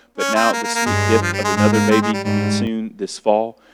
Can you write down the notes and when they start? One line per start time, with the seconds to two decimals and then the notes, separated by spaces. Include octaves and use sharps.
0.18 C#4
0.35 C4
0.53 A#3
0.64 A#3
0.75 A#3
0.86 G2 G#3
1.22 F3
1.33 G3
1.44 G#3
1.55 G#2 G#3
1.72 A#3
1.91 C4
2.02 G#3
2.13 G3
2.24 G#2 G3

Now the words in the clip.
but now the sweet gift of another baby coming soon this fall,